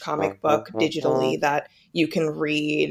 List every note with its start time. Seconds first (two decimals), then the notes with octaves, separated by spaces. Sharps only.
0.19 G2
0.47 A2
0.74 A2
1.03 C3